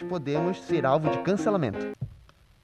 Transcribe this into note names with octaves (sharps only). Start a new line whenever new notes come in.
F3
C4 F4 A#4 C#5
F3
C4 F4 A#4 C#5
D#3
G#3 C4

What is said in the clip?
podemos ser alvo de cancelamento.